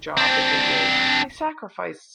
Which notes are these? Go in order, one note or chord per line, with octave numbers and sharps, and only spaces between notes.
C4 D4